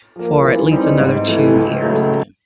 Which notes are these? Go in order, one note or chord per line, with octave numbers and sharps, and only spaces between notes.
F3 A#3
E3
G3 C4 D#4
G#2
E3 A3
C#2
C#3 F#3 A3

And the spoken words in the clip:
for at least another two years. Okay.